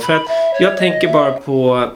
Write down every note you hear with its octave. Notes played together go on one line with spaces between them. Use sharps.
B5
E5
C#5
D#5
E5